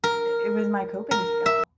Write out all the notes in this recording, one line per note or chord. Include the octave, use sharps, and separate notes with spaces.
A#4
A#4
E5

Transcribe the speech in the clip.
it was my coping skill.